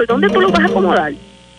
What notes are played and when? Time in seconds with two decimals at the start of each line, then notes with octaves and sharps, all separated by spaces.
0.10 C2
0.29 A#2 A3 D#4
0.48 C2 F3 F4
0.67 A#2 G3 A3 G4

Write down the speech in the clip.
¿Y dónde tú los vas a acomodar?